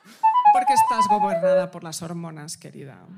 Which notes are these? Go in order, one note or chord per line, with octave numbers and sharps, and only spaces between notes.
A5
B5
G#5
F#5
G#5
A5
B5
B5
G#5
G#5
E5
C#5